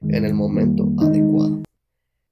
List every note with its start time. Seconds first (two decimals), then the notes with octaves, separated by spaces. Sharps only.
0.01 F2 D#3 G#3
0.52 F2 D#3 G3 A#3
1.01 D#2 D#3 G#3 D#4